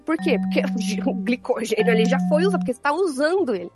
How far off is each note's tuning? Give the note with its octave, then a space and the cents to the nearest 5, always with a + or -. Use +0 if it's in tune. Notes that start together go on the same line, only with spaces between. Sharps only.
F#3 +35
F#3 -40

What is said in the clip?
Por quê? Porque o glicogênio ali já foi usado, porque você tá usando ele.